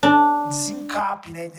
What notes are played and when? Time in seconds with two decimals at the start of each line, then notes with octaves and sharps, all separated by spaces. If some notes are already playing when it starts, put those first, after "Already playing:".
0.03 D4